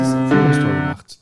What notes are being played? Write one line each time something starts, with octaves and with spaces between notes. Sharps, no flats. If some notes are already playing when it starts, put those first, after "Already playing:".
Already playing: C3
D3